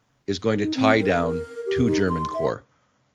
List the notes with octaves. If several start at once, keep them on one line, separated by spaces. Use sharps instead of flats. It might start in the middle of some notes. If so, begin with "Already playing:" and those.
D#4
C4
A#4
A#4
G4
D#4
C6
E5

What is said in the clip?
is going to tie down two German corps.